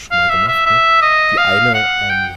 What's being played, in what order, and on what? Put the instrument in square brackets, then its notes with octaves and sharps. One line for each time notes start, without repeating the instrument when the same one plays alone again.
[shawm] F5
E5
E5
E5
D#5
F5
F#5
G5